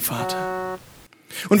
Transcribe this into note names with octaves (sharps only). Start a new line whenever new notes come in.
F#3 F#4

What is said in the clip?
Vater. Und